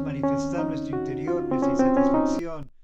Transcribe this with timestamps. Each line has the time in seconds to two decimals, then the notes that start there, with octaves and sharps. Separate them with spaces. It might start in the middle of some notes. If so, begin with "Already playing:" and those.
Already playing: D#2 D#3 C4 C#4
0.24 C#4
0.58 D#4
0.93 F#4
1.28 F4
1.51 C4
1.62 C#4
1.79 C4
1.97 C#4
2.14 D#4